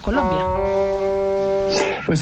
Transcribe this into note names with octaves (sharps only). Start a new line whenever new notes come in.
F#3
G3
G3